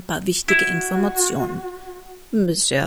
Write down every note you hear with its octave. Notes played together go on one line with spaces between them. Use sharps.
E4 F#4